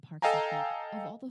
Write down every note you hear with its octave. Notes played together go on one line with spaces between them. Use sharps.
A4 D#5 F5 G5 G#5 A#5